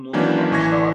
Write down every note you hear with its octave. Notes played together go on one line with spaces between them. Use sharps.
D#3 E3 F#3 A#3 C#4 D4
A1 E3 G#5 C#6 G#6 A#6